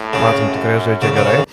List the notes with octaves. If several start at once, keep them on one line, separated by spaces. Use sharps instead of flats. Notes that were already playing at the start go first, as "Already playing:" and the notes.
Already playing: A2
C#3
F#2
E2 C#3
C#3